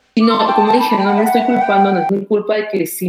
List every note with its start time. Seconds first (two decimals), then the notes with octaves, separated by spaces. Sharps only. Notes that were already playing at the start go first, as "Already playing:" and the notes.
0.21 D6
0.30 C6
0.39 A5
0.47 G5
0.56 A5
0.67 A5
0.79 B5
0.86 A5
0.91 B5
0.99 G5
1.08 F#5
1.16 E5
1.25 F#5
1.60 G5
1.77 G5